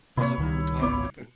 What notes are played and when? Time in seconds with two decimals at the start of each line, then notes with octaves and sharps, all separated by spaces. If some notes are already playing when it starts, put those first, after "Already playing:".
0.17 C3 A#3 E4 C#5
0.38 C#2 D#3 G3
0.82 G#1 C#2 B3 E4 C#5 D6